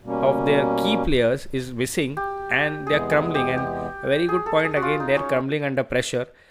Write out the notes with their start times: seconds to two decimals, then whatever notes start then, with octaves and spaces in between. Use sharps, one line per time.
0.04 B2 G3 A#3 C#4
2.17 G4
2.87 E2 C3 E3 G#3 B3 G#4
3.11 G#4
3.35 G4
3.58 G4
4.29 G#4
4.46 A4
4.64 G#4
4.77 F#4
4.82 F4
5.00 D#4
5.17 C#4